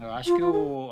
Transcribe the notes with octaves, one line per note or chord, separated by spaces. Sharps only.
F4
F4
G#4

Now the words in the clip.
Eu acho que o